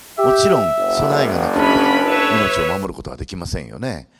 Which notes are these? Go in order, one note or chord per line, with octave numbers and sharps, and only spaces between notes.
G4 E5
F#1
C#4 D4 B5
B4 C#5 E5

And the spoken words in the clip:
もちろん備えがなければ命を守ることはできませんよね。